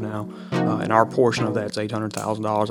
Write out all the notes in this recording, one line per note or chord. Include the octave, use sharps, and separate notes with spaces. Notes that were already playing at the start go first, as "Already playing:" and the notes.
Already playing: F#3 A3 D#4
C3 F3 A#3 D#4 F#4
B2 G#3 B3 D#4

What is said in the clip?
now. Uh, and our portion of that's eight hundred thousand dollars.